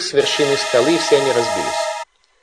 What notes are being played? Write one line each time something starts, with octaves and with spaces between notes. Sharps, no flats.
D#5 E5 G#5 A#5 A6 C7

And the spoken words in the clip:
с вершины скалы, и все они разбились.